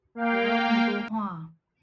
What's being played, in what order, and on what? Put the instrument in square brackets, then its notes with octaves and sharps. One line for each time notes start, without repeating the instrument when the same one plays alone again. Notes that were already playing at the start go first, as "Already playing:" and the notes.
[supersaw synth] A#3 F5 G5